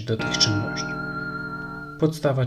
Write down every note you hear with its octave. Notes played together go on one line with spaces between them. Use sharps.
B1 D3 F6